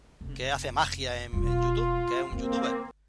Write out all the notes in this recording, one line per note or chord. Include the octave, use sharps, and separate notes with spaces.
F1
E1 G3 F4
D3 G#3 A#3 C4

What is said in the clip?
que hace magia en, en, YouTube, que es un youtuber.